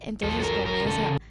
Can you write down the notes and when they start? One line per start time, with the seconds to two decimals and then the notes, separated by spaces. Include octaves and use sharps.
0.23 F#3 A4
0.40 A4
0.44 A#4
0.52 F#2
0.66 A#4
0.80 C#3
0.87 A4